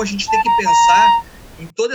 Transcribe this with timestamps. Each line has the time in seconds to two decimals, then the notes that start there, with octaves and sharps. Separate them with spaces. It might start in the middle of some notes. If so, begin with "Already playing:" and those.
0.28 A5
0.46 A#5
0.65 A#5